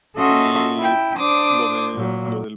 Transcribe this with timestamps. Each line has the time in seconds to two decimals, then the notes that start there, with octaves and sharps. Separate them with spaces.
0.18 C#4 F#4 A4 D#5 E5 C6
0.77 E4 G5
1.18 D4 C5 D6 D#6
1.95 A#2 F#3